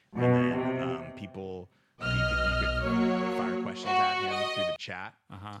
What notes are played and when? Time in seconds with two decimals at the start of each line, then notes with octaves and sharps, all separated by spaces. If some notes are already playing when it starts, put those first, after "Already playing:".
0.14 B2
0.52 C3
2.00 B1 D#5 F6
2.82 F#3 A#3 C#5
3.85 F#4
4.32 D#5